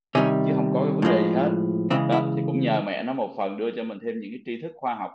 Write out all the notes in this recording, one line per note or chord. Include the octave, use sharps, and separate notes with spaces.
C3 D#3 G3 C#4
A2 F3 G#3
C#3 E3 G#3 C4
E4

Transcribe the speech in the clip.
chứ không có cái vấn đề gì hết. Đó, thì cũng nhờ mẹ nó một phần đưa cho mình thêm những cái tri thức khoa học.